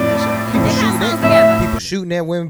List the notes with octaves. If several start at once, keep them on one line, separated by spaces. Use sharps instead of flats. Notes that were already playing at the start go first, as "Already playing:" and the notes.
Already playing: F2 A2 D5
F2 A2
F2 A2 E5